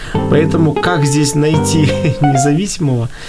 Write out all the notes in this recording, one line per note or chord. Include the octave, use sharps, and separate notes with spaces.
G2 D#3 G3 C4 A4
G#4
A4
G2 D3 G3 B3 A#4
C5
F#5
F5